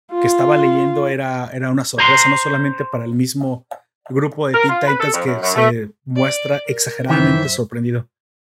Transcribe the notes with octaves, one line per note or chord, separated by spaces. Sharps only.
F4
C5 A#5 C6
A#4
F4
B4
A4
F2
F#2
F#2
A3
D5
A#4
F#2 D#3 E3 C5 E5